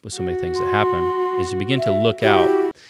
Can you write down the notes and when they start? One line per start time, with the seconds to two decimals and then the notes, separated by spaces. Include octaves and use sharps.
0.16 F#4
0.56 C6
1.78 E5
2.22 E4 F#4 G4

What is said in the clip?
with so many things that happen, is you begin to look out,